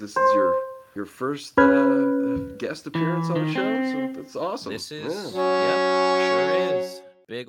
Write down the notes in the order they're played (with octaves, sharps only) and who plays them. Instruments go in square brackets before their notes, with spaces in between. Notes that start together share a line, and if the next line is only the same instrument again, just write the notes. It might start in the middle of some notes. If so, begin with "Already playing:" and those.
[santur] C5
[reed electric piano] C#4 B4 B5 F6 F#6 G#6
[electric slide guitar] E3
D#3
C4
[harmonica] F#3 C#4